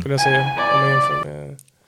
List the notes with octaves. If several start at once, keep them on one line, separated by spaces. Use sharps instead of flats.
G#5
D5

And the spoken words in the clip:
skulle jag säga. Om man jämför med